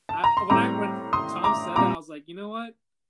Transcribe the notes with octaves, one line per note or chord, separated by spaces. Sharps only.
A5
A#5
C6
A2 G3 C4 A#5 D6
C6 D#6
A#5 D6
A#2 G3 C4 A#5 D6